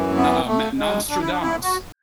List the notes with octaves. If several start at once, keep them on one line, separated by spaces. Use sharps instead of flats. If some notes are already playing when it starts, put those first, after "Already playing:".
Already playing: F#2 E3
B3
A3
G#3
D4
E4
D4
E4
F#4